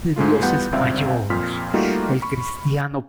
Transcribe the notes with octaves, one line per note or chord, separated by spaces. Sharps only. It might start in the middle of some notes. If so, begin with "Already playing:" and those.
G#2 G#3 A3 F4
E2 G3 B3 F4 F#5 G6
G#1 C#2 G2 C4 E5 F5
F2 A#2 C6 F6 B6
G3 A3 A#3 D#4 F4 F#4
B5 C#6